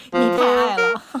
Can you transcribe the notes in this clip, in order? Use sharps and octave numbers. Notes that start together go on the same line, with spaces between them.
F3
B3
A#4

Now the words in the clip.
你太爱了，